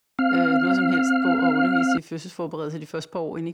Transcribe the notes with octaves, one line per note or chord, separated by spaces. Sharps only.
C4 F5 F6